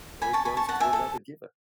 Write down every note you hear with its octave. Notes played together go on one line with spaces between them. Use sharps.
G#5 B5
A5 C#6
G#5 B5
A5 C#6
F#5 A5
E5 G#5
A4